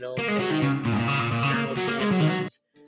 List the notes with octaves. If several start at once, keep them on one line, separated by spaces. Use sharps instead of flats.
A#3
G#3
F#3
D#3
C#3
A#2
G#2
A#2
C#3
A#2
A#2
C#3
A#3
F#3
A#3
G#3
F#3
D#3
F#3